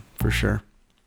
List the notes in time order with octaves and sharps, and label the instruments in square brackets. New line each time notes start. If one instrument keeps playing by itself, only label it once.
[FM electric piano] A#1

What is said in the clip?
for sure.